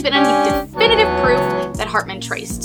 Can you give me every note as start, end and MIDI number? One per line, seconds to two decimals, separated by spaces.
0.15 0.59 61
0.15 0.59 62
0.15 0.59 67
0.15 0.59 80
0.76 1.76 52
0.76 1.76 54
0.76 1.76 59
0.76 1.76 73
0.76 1.76 81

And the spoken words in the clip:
been any definitive proof that Hartman traced.